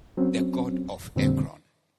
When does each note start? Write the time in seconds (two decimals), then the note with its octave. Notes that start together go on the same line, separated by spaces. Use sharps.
0.17 F#3 C4 C#4
1.16 F2 A#2 D3 F3 G3 C4